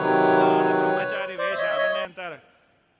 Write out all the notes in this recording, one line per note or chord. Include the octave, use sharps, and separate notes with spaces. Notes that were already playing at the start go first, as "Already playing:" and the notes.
Already playing: C3 D#3 F#3 B4 C#5
B4 C#5
C5 D5
E5
C#5 D#5
E5
C#5 D#5